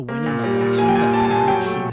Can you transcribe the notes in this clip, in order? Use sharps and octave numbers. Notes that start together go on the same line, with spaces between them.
A#3
A#2
G3
A#2
A#3 G#5
G5
A#2 G#5
G3 A5
A5
A#2 G#5
F#3 G5
A3